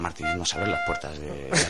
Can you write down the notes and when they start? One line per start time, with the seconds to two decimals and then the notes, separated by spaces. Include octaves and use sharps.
0.23 F5
0.57 F5